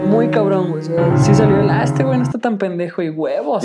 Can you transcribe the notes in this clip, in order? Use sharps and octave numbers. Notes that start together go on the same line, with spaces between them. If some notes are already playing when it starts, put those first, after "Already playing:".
Already playing: D#3 F#3
C#3 F3
C3 D#3
C#3
C#3
C#3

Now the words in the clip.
Muy cabrón, güey. O sea, sí salió el, ah, este güey no está tan pendejo y huevos.